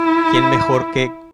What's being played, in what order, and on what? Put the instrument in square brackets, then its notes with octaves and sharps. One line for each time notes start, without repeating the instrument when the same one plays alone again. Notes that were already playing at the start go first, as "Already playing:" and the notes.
Already playing: [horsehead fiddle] E4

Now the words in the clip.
¿Quién mejor que